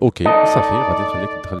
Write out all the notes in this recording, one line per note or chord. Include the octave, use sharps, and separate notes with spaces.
D#4 A4 D5 D#5